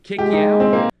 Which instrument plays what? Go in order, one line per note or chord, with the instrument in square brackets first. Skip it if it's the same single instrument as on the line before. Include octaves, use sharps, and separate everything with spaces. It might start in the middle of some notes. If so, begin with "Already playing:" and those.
[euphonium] G#3 [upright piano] G4
[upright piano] D#4
C4
A#3